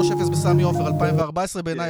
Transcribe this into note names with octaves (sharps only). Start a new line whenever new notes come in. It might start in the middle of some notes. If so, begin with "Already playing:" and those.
Already playing: D3 F4 G#5
G2 F4
D#3
D3 F4
C3
D#3 F5
D3
A#4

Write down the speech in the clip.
3-0 בסמי עופר, 2014, בעיניי כן.